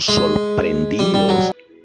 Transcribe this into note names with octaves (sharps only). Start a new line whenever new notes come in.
G#3
G3
G3
F#3